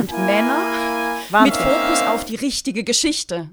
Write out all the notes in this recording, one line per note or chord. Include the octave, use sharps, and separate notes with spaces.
A#3 E4 G#5
A#3 C4 C#4 D#4 E5 F5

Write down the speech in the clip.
sind Männer Wahnsinn. mit Fokus auf die richtige Geschichte.